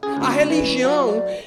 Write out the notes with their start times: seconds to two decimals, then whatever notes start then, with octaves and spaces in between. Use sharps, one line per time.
0.03 C#4 G#4
0.17 D2
0.50 E3
0.84 F#3 F4
1.05 D5